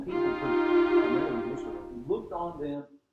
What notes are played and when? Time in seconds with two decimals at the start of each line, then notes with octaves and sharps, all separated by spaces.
0.10 D#4 F4 G4